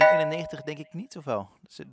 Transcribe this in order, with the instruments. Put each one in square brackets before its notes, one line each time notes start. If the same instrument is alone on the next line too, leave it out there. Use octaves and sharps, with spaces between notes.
[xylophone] D#5 G5 B5 F#6 A#6 B6